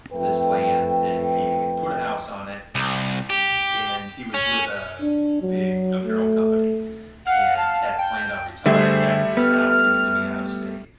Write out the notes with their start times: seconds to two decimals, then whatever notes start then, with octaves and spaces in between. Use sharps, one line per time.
0.14 F2 A3 B4 G5
2.75 C2
3.30 G4
4.34 C#4
5.01 D4
5.42 F#3
6.04 A3
7.27 F5 F#5
7.57 A5
7.99 G5
8.66 D3 G3 A3 G#4 C5 E5
9.37 B3 F6